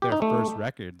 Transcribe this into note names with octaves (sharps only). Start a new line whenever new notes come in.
G4
D#4
A3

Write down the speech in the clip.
their first record